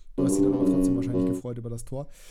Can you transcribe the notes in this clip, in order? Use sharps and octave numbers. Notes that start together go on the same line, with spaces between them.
F#2
G2
G2
F#2
F#2